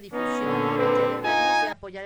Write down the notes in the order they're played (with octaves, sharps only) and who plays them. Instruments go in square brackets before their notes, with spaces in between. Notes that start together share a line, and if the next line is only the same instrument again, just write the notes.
[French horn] B3 [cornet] C#4 [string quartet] D#4
[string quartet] A#2 D3
[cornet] C4 [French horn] B4
[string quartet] D#4 [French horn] F4 [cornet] G#5